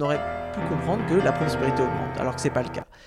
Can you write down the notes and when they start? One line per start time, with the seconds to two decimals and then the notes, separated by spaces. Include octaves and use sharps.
0.05 E5
0.14 E1 D5 F5
0.57 E2 C3 E3
0.99 E1
1.20 D5 F5
1.41 E2 C3 E3 A#4
1.63 A4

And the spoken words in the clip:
aurait pu comprendre que la prospérité augmente, alors que ce n'est pas le cas.